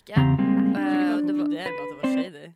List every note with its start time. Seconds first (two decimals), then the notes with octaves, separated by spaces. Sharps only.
0.16 E2 C#3 C4 G4 A#5
0.38 G3 G#3 A#3 C4
0.77 D4
1.66 B4
2.03 C4 C5 D5